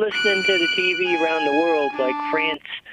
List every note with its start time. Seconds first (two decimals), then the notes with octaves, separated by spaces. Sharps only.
0.12 F#6 D7
1.06 G#5
1.92 D4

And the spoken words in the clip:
listening to the TV around the world, like France